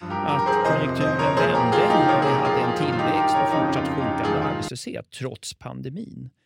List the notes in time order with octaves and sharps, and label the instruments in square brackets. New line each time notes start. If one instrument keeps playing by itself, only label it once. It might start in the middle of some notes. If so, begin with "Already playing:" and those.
Already playing: [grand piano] G2 F3
G4 A#4
G4 A#4
A#4
G#4 C5
F2 C3 F3 C5 D#5
C5 D#5
A#4 C#5
A#2 F3 G#4 C5
G4 A#4
F4 G#4
D#4 G4
A#2 F3 A#4 C#5
G#4
G4 A#4
F4 G#4
F4
G2 D#3 F4
F4
D#4 G4
G4 A#4
A#4 C#5
F2 C#3 F3 D#4 G4
F4
D#4 G4
G#2 D#3 F4 G#4
F4